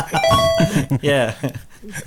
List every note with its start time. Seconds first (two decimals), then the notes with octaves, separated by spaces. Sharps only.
0.16 G5
0.24 E5
0.31 C#6
0.38 E5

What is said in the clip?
yeah, It-